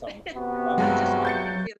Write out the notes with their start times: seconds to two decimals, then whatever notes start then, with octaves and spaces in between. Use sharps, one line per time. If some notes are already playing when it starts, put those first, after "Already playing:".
0.36 C3 B3 F#4
0.78 G2 F#3 G#3
1.25 G6 A6 C#7